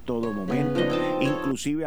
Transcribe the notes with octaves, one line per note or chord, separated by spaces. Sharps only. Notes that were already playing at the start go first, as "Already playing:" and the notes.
C#5
C#3 B3 B4
F3 D4 D#4 D#5
C4 G5 A5
A4 C#5